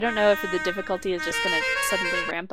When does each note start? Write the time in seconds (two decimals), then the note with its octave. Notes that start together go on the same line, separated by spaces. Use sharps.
0.04 D#4
1.18 D#4
1.33 A#4
1.47 A#4
1.61 C5
1.76 C#5
1.90 A#4
2.04 C5
2.14 C#5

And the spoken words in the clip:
don't know if the difficulty is just gonna suddenly ramp